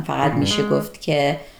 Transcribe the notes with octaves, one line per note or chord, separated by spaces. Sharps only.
D#3
A#2
G2
G#3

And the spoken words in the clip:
فقط میشه گفت که